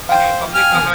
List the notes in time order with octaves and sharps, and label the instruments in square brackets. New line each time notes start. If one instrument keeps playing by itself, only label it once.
[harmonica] C5 [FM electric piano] F5 G5
[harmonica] G#5 F6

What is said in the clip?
أن يطلقها